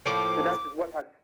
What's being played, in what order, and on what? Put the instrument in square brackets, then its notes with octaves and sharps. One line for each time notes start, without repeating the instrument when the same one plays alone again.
[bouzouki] A2 F3 A#3 [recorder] D6